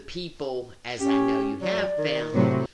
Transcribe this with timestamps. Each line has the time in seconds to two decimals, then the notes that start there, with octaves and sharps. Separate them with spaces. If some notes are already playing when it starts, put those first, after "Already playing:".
1.00 C#4 G4
1.62 F#3 D5
1.98 D#3
2.33 A2 C3 F#3 C5